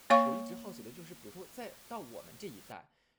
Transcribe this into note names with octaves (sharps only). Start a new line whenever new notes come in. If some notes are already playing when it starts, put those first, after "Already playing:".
A#3 C#5 F5 C#6